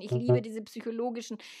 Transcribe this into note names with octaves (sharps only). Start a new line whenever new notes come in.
B2
B2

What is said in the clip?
Ich liebe diese psychologischen